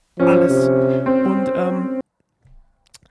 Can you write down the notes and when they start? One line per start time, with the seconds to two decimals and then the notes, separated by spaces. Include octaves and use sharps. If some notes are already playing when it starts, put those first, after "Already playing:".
0.19 F3 C#4
0.49 C3
1.06 C4